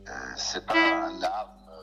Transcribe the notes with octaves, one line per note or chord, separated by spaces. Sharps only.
E4